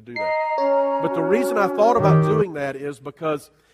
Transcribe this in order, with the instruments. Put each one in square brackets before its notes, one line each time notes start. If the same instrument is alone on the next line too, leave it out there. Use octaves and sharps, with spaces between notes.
[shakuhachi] D#5 [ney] A#5 [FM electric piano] C7
[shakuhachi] C#4 [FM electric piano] C#5
[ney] F#4
[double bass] D#3 [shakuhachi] G4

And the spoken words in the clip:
do that. But the reason I thought about doing that is because